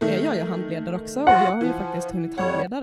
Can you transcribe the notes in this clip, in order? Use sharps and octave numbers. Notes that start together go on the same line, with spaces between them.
D#3 A3
F3 F4 F#4 F#5
E3 F3
F2 G3 C#5 F#5